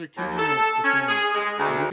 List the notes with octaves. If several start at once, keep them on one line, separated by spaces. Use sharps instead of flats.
D#2
A4
C#4
G#4
G#3
D2